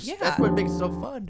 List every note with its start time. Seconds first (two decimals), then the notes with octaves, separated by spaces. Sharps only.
0.38 D#2 D3 F3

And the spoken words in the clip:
yeah. That's what makes it so fun.